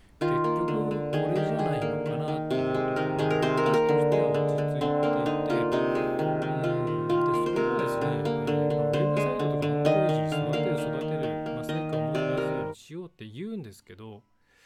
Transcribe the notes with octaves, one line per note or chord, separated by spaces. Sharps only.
D#3 F4
A#3
D3
D3
D#3 G#4
D#3 G4
D3 G#4
A#3
D#3
D#3
C3
G#3
D#3 A#4
D#3 G#4
A#4
C3 C5
A#4
A#3
A#4
D3
G#3
D3
D3
D3 C4
A#3 D4
D3 D#4
A#3 F4
C3 D#4
G#3
D#3
D#3
D#3 F4
D#3
D#3 F4
A#3
C5
C3 A#4
G3
D3
A#3
D3
D3
D3 C5
G#3
D3
D3
D#3 D#5
D#3
D3 F5
A#3 F5
D#3
D#3
D#3
A#3
D#3 D#5
D#3
C3 D5
G3 A#4